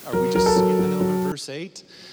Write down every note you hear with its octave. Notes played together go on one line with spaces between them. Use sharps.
F#3 A#4
F#3 A#4
A4
F#3
F#3
F#3